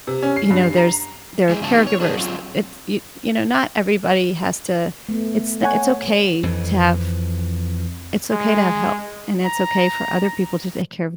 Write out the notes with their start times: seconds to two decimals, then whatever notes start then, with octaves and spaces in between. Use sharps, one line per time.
0.07 C3
0.23 C#4
0.36 C7
0.50 G2
0.63 C7
0.77 A#5
1.49 G#3 E4 G#4
1.61 G#2 C#3 F3 F#3 G4 A5
1.73 B3 D#4 G4 B4
1.87 C#5
2.00 D4 G#4
2.17 F#3 C4 F4
5.09 A3 B3
5.62 C#5 F#5 G#5
6.43 F2 E3
8.31 G#3
9.46 A#5